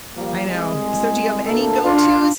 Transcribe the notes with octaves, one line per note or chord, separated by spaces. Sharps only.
F3 G3 A#3
C2 G#3
D2 A#3 A4
D4 F4